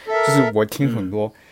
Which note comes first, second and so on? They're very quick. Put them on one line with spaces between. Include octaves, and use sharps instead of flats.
A4 E5 A#4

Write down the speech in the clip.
就是我听很多，